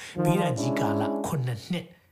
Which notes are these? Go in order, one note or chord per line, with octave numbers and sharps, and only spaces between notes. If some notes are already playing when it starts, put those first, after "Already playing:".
D#3 F3
G#3 C#4 D4 E4